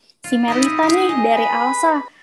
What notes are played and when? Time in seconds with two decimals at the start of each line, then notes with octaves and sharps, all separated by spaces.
0.24 F4
0.48 D#4 E4 G4 D#5
0.83 G4 G#4
1.09 D#5 G#5
1.37 B4 B5